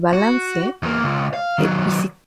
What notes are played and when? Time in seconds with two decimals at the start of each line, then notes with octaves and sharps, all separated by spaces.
0.13 F#4
0.83 E2 A#3
1.03 C#2
1.34 F5
1.58 D#3 F#3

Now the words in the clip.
balance, eh, y si